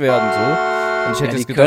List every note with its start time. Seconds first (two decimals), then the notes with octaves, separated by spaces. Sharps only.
0.08 A3 F#4 F#5 C6 F6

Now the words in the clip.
werden, so. Und ich Ja, hätte die jetzt gedacht,